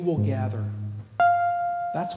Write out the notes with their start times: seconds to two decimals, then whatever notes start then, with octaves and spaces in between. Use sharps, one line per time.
0.18 G#2
1.20 F5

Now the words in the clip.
will gather. That's